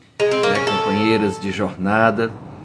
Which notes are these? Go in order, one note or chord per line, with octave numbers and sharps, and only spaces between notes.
G#3
C4
A#3
C#4
A4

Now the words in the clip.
né, companheiras de jornada.